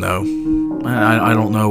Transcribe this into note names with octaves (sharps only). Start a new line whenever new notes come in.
D#3
D#3
F#2
D#3 D#5 F#5
G#2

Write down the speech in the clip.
know. I I don't know